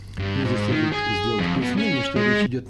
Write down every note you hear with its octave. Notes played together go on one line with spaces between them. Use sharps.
G2
G#2
D#3
G#4
F2
B2
C#4
G#3